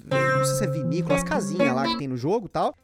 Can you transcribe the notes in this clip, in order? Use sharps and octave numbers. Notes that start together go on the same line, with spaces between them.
C#3 C4
C#3
C#3
E3
F3 C#4
G3
A#3 C#4
E4